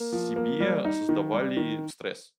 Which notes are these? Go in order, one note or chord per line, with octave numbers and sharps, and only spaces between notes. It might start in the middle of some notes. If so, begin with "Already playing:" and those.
Already playing: A#3
F3
A#3
G3
D#4
D#3
G3
D#3